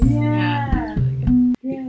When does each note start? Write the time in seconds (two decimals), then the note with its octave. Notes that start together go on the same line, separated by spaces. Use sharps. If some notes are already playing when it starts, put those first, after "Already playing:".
0.02 A#2
0.72 D#4
0.96 D2 C3
1.27 B3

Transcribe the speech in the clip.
Yeah, Yeah. it's really good.